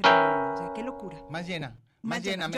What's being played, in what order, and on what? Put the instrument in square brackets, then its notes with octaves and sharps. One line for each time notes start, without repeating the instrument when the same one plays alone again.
[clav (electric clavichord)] C#4 A#4 B4 E5 G5